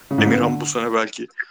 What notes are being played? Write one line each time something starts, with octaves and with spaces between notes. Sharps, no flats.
C#3
G#2
C#3
B3
D3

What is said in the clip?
Emirhan bu sene belki